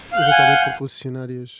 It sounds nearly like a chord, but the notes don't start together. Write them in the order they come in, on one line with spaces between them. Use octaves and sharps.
F5 F#6 G6 F#5 G#5